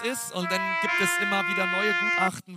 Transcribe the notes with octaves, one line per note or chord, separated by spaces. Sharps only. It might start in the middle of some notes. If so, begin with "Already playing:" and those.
Already playing: A#3
E4
F4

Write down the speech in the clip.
ist. Und dann gibt es immer wieder neue Gutachten.